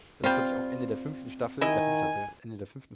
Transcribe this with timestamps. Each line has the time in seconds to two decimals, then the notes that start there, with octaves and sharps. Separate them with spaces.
0.24 G3 C4 F4
1.61 D#3 E4 D#5 G#5